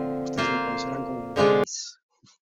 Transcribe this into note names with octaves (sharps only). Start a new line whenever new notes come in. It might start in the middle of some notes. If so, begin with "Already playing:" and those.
Already playing: D3 F3 C4 F4
A#3 F4 C5
D3 F3 G#3 D4 F4